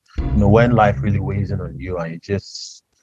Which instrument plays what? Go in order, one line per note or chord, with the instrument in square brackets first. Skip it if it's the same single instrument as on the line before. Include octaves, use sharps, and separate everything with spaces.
[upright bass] C2 C#3